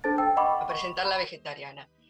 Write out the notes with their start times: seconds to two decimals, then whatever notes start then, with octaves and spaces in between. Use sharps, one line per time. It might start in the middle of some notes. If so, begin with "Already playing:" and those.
0.04 D4 A4 C5 A5 A6
0.18 G5 E6
0.37 D#5 F#5 G5 B5 C#6 D6
0.70 C#6
1.05 B5